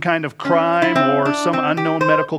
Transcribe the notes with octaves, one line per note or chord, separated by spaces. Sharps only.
C#4
E4
C4
D4
C4
G4
C5